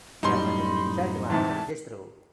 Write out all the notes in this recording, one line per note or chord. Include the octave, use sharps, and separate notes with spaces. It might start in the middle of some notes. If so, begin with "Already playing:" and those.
F#2 A2 G3 D#4 B5 C6
E2 G#2 C3 A5